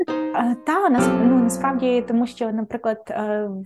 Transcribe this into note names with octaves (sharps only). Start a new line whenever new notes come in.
D#4 C5
B1 C4 F4 G4 A4 F6